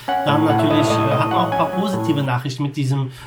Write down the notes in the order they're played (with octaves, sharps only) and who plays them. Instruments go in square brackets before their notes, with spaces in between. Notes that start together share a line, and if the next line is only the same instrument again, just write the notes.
[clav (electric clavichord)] C#4 F#5
A2
A2 F#5
E5
A2 D#5
E5
A2 D#5
A2 D#5
F#3 F#5
C#4 G#5
F#3
A2